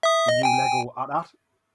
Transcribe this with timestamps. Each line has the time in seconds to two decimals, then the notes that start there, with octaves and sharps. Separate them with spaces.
0.03 E5 D#6
0.28 D#5
0.43 G5 G#5